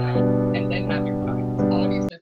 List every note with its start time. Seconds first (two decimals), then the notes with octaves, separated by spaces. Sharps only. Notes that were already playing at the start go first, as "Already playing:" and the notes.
Already playing: B2
0.15 G3 B3 D4
0.50 B2
0.87 G3 B3 D4
1.22 B2
1.59 G3 B3 D4